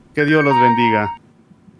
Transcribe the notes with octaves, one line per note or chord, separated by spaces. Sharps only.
G6
G6
C#7
A#5